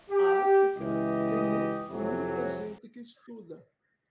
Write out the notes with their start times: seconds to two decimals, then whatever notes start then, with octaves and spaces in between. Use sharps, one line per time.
0.10 G4
0.78 C#2 E3 E4 G4 D#5
1.90 F2 A2 C3 E3 F#3